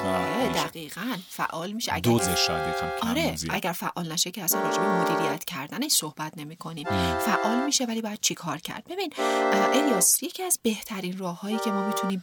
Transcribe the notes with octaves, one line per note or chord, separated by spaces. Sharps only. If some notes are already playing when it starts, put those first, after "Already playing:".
Already playing: C#4 F#4 B4 E5 A5
G4 C5 F5 G#5
A3 D4 G4 A#4 C#5
E4 G4 C5 F5 A5
A#3 D4 G4 C5 E5
G4 A#4 D5